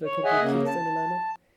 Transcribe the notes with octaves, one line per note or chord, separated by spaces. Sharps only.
C#5
G#4 D#5 E5 F#5 G#5
C#3 A#3
A5